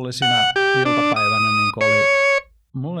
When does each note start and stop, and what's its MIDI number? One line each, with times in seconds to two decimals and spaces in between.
0.22 0.51 78
0.56 0.83 67
0.85 1.13 62
1.16 1.70 87
1.81 2.38 73